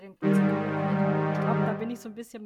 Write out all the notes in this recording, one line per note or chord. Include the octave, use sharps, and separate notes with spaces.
G#2 D#3 G3